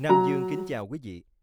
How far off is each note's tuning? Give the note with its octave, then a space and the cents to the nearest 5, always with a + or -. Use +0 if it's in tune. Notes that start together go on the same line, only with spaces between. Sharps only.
F#3 +0 A#5 +10